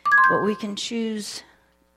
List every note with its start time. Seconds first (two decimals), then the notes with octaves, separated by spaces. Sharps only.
0.06 D6
0.12 G#6
0.18 C6
0.24 G6